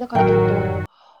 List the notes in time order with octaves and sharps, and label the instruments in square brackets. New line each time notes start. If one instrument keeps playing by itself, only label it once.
[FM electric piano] A1 F#2 [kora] D#3 A#4 [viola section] F#3 F#4 [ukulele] G5